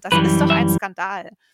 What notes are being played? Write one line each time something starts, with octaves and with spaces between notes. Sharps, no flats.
F#2 E3 G3 B4
E5